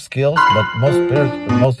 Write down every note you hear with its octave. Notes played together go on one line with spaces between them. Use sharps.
B5 C6 F6 F#6
C7 F#7
F3
D4
B2